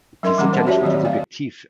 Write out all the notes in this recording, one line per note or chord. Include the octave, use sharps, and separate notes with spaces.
F#3 C#4 A#4 D#5 E5 C6
E3 G3 C#4 F#5 A#5
C5 A5
F#4 G4 C#5 D5 E5
D#3 F#3 C4 D#5
A3 D5 F5